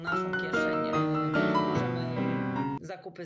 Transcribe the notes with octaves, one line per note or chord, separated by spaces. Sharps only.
F6
F#3 E6
F#6
A#3 D#4 F6
E6
D#3 D#6
E6
F#3 A3 D4 F6
B5
B2
G3 C4
C#3 A#5